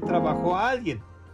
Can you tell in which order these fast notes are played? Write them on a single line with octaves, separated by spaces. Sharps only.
G#3 E3 C4 A#3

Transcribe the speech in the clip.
trabajo a alguien.